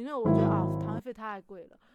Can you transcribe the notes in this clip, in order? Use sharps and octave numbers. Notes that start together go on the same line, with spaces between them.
G#1 G#2 D#3 F#3 E4